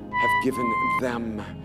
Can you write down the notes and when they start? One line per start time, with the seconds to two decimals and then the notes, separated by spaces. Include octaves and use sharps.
0.14 B5
0.52 C6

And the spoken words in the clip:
have given them